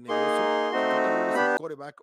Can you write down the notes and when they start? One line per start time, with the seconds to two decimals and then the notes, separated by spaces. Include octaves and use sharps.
0.08 A#3 D#4 G#4 C6
0.72 A3 C4 D#4 F#4
1.35 B3 D4 G4 B5